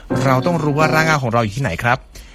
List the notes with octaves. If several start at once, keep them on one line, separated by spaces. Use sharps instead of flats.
B2 F#3 C4
B2 F#3 C4